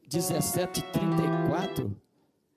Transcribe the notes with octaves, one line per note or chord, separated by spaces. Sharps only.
F#3
F5
F#4
E5
E3
G4
F4
E5